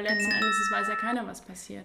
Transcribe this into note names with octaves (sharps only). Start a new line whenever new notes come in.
A#6
E7
A6
E6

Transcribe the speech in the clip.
letzten genau. Endes es weiß ja keiner, was passiert.